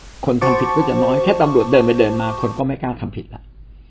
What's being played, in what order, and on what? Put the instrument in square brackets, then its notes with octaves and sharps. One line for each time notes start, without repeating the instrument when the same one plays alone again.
[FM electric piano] F#4 C5 A5 C#6 D6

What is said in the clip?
คนทำผิดก็จะน้อยแค่ตำรวจเดินไปเดินมา คนก็ไม่กล้าทำผิดละ